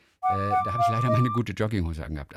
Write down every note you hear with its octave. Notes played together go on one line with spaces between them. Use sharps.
F#5 D6
F#5
F5
D#5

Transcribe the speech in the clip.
äh, da habe ich leider meine gute Jogginghose angehabt.